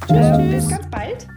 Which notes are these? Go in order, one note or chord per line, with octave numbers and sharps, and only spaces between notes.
D#2 D#3 G#3 F5
D#5
F5